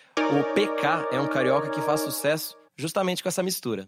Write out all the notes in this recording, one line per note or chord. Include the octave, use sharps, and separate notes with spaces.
D#4 A#4 C#5 D5 G#5 D6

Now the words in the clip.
O PK é um carioca que faz sucesso justamente com essa mistura.